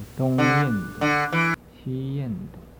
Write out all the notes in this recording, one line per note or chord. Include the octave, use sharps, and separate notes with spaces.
D3
D3
E3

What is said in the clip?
东印度、西印度、